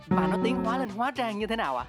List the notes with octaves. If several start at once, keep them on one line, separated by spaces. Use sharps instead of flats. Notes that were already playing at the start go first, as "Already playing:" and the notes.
F#3
C4